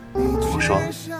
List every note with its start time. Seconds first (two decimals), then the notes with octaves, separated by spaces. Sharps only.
0.15 C2 A#2 F3 G4
0.25 G#4
0.35 A4
0.44 D#2 C#3 E3 G#4
0.74 D3 F3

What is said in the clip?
我说